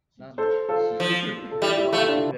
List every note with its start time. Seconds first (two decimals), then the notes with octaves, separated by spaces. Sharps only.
0.38 A4 C5
0.69 F4 A4
1.00 F3
1.51 A4
1.62 G3 E4 G4
1.77 E4 G4
1.93 A3 F4 A4
2.08 D4 F4